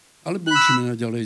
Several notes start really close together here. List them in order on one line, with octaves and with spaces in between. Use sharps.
F#6 B5 E6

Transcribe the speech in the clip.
Alebo učíme naďalej